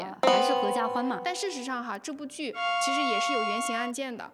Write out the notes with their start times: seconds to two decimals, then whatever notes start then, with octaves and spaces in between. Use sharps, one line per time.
0.23 B3 C4
2.56 F5 C#6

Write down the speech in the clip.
啊还是合家欢嘛。但事实上哈，这部剧其实也是有原型案件的。